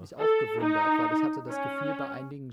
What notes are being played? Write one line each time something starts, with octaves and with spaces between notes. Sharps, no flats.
A4
D#4
C#4